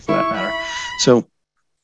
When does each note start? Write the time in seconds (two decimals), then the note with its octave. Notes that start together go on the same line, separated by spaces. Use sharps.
0.08 E4 C#6
0.37 B5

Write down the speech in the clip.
for that matter. So